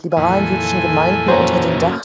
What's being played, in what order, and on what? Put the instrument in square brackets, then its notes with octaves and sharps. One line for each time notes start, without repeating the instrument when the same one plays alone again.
[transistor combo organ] F2 A#2 E3 [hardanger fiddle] A4 G#5
[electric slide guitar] A#3 C#4 F#4 [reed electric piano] C5 C#5 A#5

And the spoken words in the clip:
liberalen jüdischen Gemeinden unter dem Dach